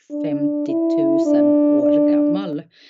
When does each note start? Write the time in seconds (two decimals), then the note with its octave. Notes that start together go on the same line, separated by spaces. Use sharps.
0.11 D4
0.68 E4
1.25 D4
1.82 D4